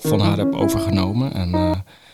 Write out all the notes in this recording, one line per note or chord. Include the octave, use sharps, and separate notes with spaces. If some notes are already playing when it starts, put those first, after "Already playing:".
D#3
E3
C#4
E4
D#4